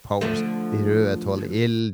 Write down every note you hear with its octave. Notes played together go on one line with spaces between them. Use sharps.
D3 F3 A3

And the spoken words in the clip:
powers. De røde tåler ild,